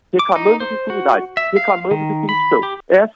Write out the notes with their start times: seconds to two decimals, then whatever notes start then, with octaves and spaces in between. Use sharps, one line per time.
0.19 D6
0.36 D#4
0.60 C5
0.90 F#4
1.37 E5
1.56 F5
1.91 D#3
2.29 B5
2.63 G4